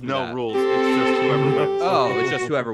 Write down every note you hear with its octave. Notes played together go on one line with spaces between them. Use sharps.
C4 G4 A4
F#4